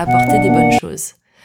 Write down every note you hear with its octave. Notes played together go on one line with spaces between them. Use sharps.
B2 F#5
D4 F#5
A#3